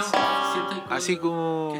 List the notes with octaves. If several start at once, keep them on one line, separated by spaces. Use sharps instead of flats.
G3 C#4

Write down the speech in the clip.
así- siento que- Así que como.